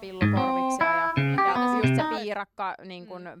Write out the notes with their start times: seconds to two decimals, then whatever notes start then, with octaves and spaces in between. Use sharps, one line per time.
0.22 G#2
0.37 C4
0.81 E4
1.17 C#3
1.38 G4
1.55 B3
1.84 C3
1.99 D#4